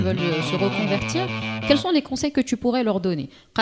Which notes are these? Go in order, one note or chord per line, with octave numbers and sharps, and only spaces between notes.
D3
E3
B2
D3
B2
G3
E3
D3
B2
A2
B2
A2
A2
A2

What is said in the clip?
veulent se reconvertir, quels sont les conseils que tu pourrais leur donner?